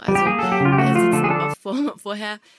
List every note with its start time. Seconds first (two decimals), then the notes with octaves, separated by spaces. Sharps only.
0.08 G3
0.15 G4
0.25 A#3 G#4
0.39 F#3 A4
0.52 G4
0.60 C#3
0.65 F4
0.72 G4
0.78 A3 F#4
0.95 F3 F4
1.13 D3 A4
1.24 G#4
1.30 D4 A4